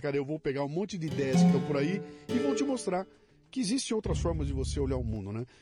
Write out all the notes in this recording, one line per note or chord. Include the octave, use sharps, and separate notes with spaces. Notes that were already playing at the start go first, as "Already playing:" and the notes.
G#2 G3
F3 G#3 F#5
D3
A3 D4 G#4 D5
G#1 D2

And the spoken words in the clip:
cara, eu vou pegar um monte de ideias que estão por aí e vou te mostrar que existem outras formas de você olhar o mundo, né?